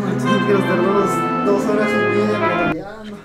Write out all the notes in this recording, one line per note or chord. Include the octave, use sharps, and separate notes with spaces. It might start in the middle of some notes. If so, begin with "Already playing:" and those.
Already playing: C3 G#3 B3
C3 F3 A3 E4 C5
C5
D5
C5
F2 E3 B3 A4
D3 A3 C4
A2 F3 G#3 G#4
F2 E3 A3 D4 F4
E4
F4